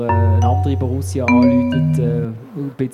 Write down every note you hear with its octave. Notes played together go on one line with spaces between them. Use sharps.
F#2
F#5
B3
C#5
D#3